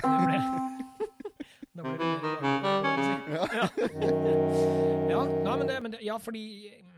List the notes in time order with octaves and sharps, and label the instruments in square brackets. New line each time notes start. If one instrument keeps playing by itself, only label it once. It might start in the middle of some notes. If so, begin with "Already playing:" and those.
[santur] C4
[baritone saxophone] C3
E3
D#3
C#3
G3
C#4
C#3
[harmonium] F#2 D#3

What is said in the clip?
Det ble Da blir det mer enn barnebidrag å betale, si. Ja. Ja, nei, men det, men det Ja, fordi